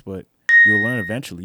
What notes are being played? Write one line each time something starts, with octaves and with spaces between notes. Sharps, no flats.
A#6